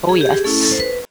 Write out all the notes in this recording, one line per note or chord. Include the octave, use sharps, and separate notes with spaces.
G#4
G4
G#4
A3 C#4 E4 A4
A4
C5
B4